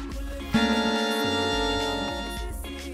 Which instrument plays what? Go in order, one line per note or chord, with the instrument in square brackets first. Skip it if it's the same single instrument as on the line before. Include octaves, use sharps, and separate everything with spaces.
[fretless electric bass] A3 A#3 [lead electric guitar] C#4 D4 [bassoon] A4 [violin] F5 A#5